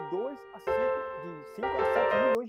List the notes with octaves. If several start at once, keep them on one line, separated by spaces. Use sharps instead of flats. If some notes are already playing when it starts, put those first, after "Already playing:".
Already playing: G4 A#4
A4 C5
G4 A#4
A4 C5
A#4 D5
C5 D#5